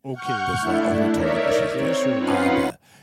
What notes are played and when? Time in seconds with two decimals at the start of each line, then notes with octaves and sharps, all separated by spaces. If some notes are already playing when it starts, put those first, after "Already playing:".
0.13 F#5 C#6 F6 G6
0.59 A3 D4 E4
1.13 D#4 A#4 C#5 D5 E5
1.75 C4 C#5
2.18 C#4 D#4 F4 B4 F5 F#5